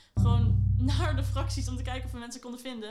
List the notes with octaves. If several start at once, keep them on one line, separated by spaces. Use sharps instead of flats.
B1 G2